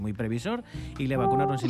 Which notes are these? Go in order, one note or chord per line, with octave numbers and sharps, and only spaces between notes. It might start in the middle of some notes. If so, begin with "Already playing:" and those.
B1 D#3
G1 G2 F#3 G4